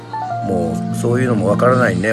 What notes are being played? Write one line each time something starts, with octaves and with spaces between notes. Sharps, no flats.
A5
F#5
A#2 F5
A3
F3
A#2
A#2
A3
F3
A#2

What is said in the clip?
もうそういうのもわからないね。